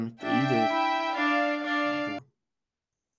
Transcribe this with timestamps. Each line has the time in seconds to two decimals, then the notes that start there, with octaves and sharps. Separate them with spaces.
0.22 D4 E5 G5
0.70 E4
1.16 D4 D5 F5
1.63 D4 D5 F5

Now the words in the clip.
mit der Idee, ja, du.